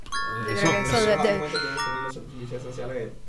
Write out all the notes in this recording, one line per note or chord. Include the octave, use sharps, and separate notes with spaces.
C#6 F6 G#6 A6
B6
A#5 E6 A6 C#7 D7
E6 C7
F6 F#6
A#5 D6 A#6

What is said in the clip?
eso, eso de, definir los servicios esenciales